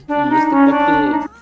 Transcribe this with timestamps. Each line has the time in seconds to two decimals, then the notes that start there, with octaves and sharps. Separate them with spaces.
0.08 D4
0.29 D#4
0.50 C#4
0.70 D4
1.10 D#4